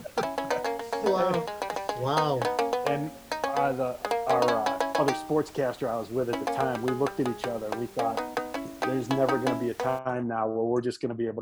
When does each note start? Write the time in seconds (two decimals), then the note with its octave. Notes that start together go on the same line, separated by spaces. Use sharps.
0.18 G4
0.23 C#4 E4
0.38 C#4 E4
0.50 B3 D#4
0.64 A#3 C#4
0.79 A#3
0.93 A#3 C#4
1.06 B3 D#4
1.34 A#3
1.47 G#3
1.62 G3
1.70 G#3
1.76 G3
1.89 G#3
2.17 B3 D#4
2.42 C#4
2.45 B3 D#4
2.59 A#3 C#4
2.73 B3
2.86 A#3 C#4
3.32 D#4
3.44 C#4
3.57 B3
4.05 G#3
4.11 A#3
4.29 A#3 C#4
4.42 D#4
4.48 C#4 E4
4.66 C#4 E4
4.80 C#4 E4
4.95 C#4 E4
5.08 D#4 G4
6.33 C#4 E4
6.47 A#3 C#4
6.60 A#3
6.75 G3
6.88 G#3
7.07 G3
7.26 G#3
7.44 G3
7.72 G3
7.99 A#3 C#4
8.17 B3 D#4
8.37 B3 D#4
8.54 C#4 E4
8.82 D#4 G4
9.11 C#4 E4
9.29 D#4 G4
9.47 C#4 E4
9.80 B3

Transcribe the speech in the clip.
Wow. Wow. and uh, the our uh, other sportscaster I was with at the time, we looked at each other and we thought, "There's never going to be a time now where we're just going to be able